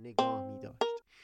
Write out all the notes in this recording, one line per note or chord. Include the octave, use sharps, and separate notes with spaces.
C4
A#4